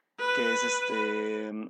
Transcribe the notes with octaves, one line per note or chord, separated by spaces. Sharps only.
B4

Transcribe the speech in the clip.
que es este